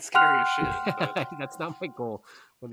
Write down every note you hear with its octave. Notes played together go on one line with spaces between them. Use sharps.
F#5 G5 C6 F6 F#6 F7